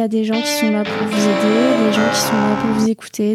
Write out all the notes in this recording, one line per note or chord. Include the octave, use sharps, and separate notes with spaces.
D4
F2 G#2 A4
C#3 C4 E4 D5
G#2
C#2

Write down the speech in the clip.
a des gens qui sont là pour vous aider, des gens qui sont là pour vous écouter,